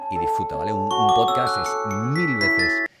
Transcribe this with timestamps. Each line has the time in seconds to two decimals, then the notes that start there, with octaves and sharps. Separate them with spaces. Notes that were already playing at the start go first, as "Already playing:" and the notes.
Already playing: C#4 A5
0.16 A4
0.53 C#4
0.91 F#4 C#6
1.09 D6
1.28 C#4 E6
1.47 F#6
1.65 A4 C#7
1.91 C#7
2.03 C#4
2.16 B6
2.41 E4 B6
2.59 A6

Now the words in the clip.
Y disfruta, ¿vale? Un, podcast es mil veces